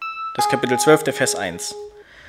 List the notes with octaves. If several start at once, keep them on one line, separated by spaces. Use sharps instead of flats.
E6
G#4